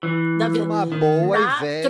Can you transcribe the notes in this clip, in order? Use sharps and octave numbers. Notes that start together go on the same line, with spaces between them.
E3
D#3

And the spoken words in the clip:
da vida. uma boa na e velha...